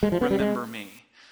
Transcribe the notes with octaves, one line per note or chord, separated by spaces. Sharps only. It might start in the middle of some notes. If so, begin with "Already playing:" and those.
G#3
F3
B3
G3
G#3